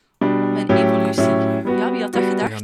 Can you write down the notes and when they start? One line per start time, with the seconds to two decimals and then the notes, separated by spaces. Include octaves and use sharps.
0.21 B2 G3 D4
0.69 A2 F#3 C#4 E4 G4
1.17 A2 F#3 C#4 E4 G4
1.65 G3 B3 F#4
2.13 G3 B3 F#4